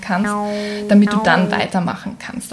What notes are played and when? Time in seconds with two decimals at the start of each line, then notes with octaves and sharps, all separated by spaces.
0.24 G#3
1.07 G#3
1.17 A3
1.27 B3
1.38 G#3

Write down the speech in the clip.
kannst, damit du dann weitermachen kannst.